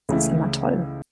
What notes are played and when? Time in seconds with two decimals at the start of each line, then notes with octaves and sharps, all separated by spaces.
0.09 C#2 C#3 E3 A3 E4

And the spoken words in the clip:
ist immer toll.